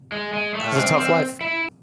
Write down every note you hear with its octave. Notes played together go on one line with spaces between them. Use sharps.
G#3
G#3
A3
C4
C4
E4